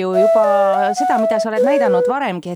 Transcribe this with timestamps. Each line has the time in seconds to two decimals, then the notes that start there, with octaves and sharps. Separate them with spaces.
0.14 E5
0.44 D5
0.74 F#5
0.96 F#5
1.19 E5
1.57 B4
1.64 C#5
1.86 B4